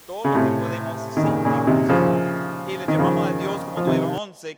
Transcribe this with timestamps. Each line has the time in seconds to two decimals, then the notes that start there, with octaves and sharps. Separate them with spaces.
0.25 C#3
0.35 A2 C3
1.17 D#3
1.23 A#2 C#3
1.45 A#2 C#3
1.67 C3 D#3
1.89 C#3 F3
2.88 D#3
2.99 C#3 F3
3.77 F3
3.87 C3 D#3